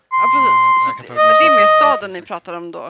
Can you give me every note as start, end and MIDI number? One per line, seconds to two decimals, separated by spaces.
0.13 0.95 84
1.18 1.96 75